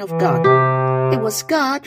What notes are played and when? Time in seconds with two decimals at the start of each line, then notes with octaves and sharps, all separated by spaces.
0.07 E3
0.44 C3 G4